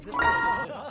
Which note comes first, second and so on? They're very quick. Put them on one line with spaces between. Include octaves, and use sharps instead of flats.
B5 C#6 F6 A#6 A#5